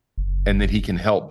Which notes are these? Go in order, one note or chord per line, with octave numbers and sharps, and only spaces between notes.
F#1